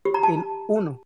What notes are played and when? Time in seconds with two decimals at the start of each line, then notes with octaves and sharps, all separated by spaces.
0.05 G4
0.14 A#5
0.23 A5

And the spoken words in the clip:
en uno.